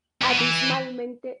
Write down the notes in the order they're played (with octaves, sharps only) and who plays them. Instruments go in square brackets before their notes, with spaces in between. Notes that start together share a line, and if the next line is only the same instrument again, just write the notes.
[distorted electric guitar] F2
B2
E3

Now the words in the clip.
abismalmente